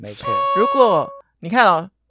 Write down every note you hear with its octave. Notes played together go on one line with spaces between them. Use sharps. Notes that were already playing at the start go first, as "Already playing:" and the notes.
C#5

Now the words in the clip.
没错，如果你看哦，